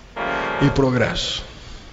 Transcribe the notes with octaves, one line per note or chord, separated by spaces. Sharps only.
C#3 F3 G3 A3 A#3 C#4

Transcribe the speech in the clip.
e progresso.